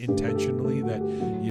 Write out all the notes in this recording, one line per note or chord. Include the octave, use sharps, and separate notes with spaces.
G2 D3 A3 G4
A4
G4
G2 D3 A3 A4
F#4
F#4
G4
A2 F#3 A3 F#4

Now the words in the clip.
intentionally that you